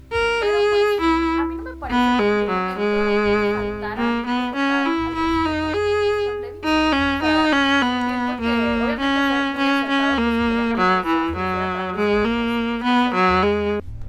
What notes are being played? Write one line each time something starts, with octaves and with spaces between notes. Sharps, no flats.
A#4
G#4
E4
B3
G#3
F#3
G#3
A#3
B3
C#4
E4
E4
D#4
G#4
D#4
C#4
D#4
C#4
B3
A#3
C#4
C#4
C#4
A#3
F#3
E3
F#3
G#3
A#3
B3
F#3
G#3